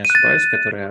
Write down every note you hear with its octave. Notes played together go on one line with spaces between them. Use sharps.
D#7
F#6
A6